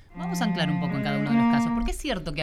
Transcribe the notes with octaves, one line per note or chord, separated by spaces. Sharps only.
F3
G#3
A#3